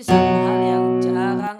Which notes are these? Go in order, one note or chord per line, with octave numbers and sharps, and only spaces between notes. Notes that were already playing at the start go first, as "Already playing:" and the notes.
B2 F#3